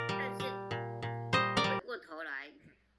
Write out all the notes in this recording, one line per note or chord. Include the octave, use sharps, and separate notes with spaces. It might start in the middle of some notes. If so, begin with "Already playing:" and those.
Already playing: A#2 A#4 D5
G3
G3
A#2
A#2
G3 C5 D#5
A#4 D5
G3